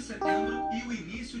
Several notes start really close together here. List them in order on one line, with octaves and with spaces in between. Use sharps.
G4 D#4 G5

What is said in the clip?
setembro e o início